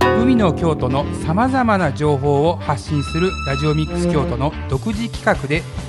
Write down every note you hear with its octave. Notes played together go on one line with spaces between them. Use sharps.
E1 B2 F#4 C5 B5
E6
F3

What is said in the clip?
海の京都のさまざまな情報を発信するラジオミックス京都の独自企画で